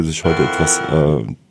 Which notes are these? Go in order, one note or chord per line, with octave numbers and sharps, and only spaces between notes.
F2 E4 A#4 F#5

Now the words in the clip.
Das ist heute etwas äh,